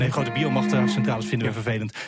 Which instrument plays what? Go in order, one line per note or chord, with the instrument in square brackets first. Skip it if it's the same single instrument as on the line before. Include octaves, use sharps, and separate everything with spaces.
[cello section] D#3 G#3 F4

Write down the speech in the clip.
nee, grote biomachtencentrales vinden ja. we vervelend.